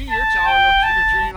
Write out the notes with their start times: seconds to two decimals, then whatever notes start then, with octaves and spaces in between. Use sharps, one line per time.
0.10 A5
0.46 G5
0.83 A5